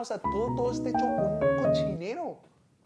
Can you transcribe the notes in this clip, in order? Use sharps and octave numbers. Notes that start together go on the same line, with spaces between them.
C#2 B5
B2 A#5
D#4
A#3 G5
C#5
D#2 D#5
C#3 C#5
D#2 D#5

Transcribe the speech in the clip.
O sea, todo, todo está hecho un cochinero.